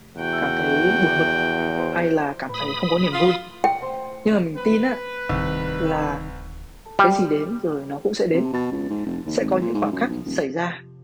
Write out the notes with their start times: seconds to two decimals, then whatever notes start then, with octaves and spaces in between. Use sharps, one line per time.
0.17 E2 F#4 G5
2.54 B5 D#6
3.13 F4
3.64 G5
4.56 B4
5.29 D1 C2 D#3
6.99 G3
8.33 C3
8.53 B2
8.72 C#2
8.90 G#2
9.06 F1
9.26 D#2
9.40 G#1
9.61 A#2
9.74 G#2
9.92 F#2
10.09 B1
10.25 D#1